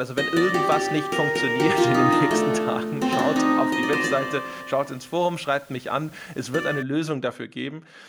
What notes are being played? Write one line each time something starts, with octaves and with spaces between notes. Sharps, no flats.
D#5
D5
G4
G4
A#4
A#4
G4
F4
D#4
D4
A3
C4
C4
D4
D#4
D#5
D5
C5
D5
D5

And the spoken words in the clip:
Also wenn irgendwas nicht funktioniert in den nächsten Tagen, schaut auf die Webseite, schaut ins Forum, schreibt mich an. Es wird eine Lösung dafür geben.